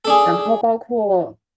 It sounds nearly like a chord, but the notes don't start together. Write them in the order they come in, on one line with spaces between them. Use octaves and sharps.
A4 D4 G#4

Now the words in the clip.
然后包括。